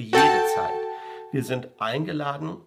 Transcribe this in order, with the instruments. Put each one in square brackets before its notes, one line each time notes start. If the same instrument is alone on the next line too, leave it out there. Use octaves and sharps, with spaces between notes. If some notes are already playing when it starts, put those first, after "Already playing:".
[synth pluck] F#4 A4 G5 A5